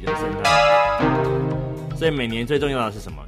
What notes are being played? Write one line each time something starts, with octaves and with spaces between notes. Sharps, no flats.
D#3
D5 F5 G#5 B5 D#6 E6
C3 D#3